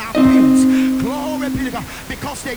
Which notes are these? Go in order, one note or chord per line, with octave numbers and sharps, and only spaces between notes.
C4 D#4 D#5